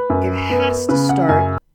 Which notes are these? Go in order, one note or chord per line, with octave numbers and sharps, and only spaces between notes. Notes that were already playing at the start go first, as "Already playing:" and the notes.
Already playing: B4
F#2
B3
C#3 B4
F#5
F#2 G#5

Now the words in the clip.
it has to start